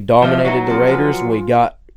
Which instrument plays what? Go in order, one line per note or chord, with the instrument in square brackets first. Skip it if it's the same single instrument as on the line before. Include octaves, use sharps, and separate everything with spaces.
[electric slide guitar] F3 [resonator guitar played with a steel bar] A3 G4 D#5 [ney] E5
[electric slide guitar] F#3 [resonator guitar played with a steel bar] D#4 E4 B4
[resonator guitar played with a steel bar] F3 C4 A4 [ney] G#4
[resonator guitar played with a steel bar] F3 G#3 B4 [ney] F4